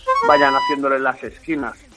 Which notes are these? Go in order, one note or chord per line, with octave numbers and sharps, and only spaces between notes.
C5
C#6
A#4
B5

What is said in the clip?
vayan haciéndole las esquinas.